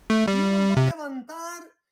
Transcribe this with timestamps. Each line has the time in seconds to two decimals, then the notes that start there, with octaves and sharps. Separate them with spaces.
0.10 A3
0.28 G3
0.77 C3